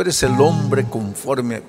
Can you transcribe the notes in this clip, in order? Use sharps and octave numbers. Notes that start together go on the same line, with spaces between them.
A#2 G3 G#5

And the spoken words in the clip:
eres el hombre conforme.